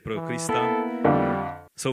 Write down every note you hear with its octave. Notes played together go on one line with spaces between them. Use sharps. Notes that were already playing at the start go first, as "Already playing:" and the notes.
E3
A#3 B3 E4 A4
F2 D3 G3